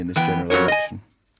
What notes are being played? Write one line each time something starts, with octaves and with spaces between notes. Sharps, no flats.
E3 B3 G5
F2 F#3 C#4 A#4 C#5
D#5 G#5